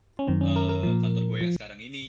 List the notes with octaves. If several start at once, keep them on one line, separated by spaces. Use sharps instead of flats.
C#4
F#2 D#3 C4
C#4
A#4
A#4
A#2 F3
F3